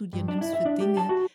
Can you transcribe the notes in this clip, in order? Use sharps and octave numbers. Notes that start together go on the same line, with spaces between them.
G2
D4
E4
E5
D4
G4
A5
F#4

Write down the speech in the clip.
du dir nimmst für Dinge,